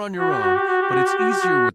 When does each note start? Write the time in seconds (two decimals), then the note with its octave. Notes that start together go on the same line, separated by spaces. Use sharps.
0.19 F#4
0.32 G4
0.44 F#4
0.56 G4
0.69 F#4
0.81 G4
0.93 F#4
1.06 G4
1.18 F#4
1.30 G4
1.42 F#4